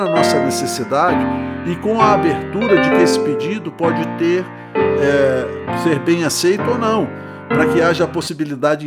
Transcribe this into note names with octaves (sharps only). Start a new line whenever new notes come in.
D#5
G2 F3 A#3 F4 F5
F2 C3 F3 A#3 D4
F2 D#3 G3 G4 G5
C5
D5
C4 C5
A2 G3 D4 F4 A4
A#2 F3 A#3 D4
F2 C3 G3 D4 A4
A#2 F3 C4 F4
G2 D3 F3 C4 D#4
F2 C3 D#3 A#3 A#4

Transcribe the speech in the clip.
a nossa necessidade e com a abertura de que esse pedido pode ter é, ser bem aceito ou não, para que haja a possibilidade